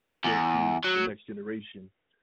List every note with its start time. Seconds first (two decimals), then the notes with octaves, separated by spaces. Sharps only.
0.24 E2
0.84 F#3